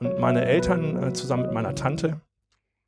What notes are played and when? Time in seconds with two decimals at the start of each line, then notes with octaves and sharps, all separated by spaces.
0.04 F#3 C#5
0.23 F#3 E5
0.41 B2
0.59 F#3 B4
0.76 F#3
0.94 F#3
1.12 F#3
1.31 F#3
1.38 D#5
1.47 E3 C#5
1.66 C#3
1.84 E3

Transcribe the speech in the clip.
Und meine Eltern äh, zusammen mit meiner Tante,